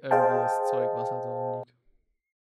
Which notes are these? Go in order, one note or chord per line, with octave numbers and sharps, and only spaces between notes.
G#4 C5 D#5 F5 G5 A5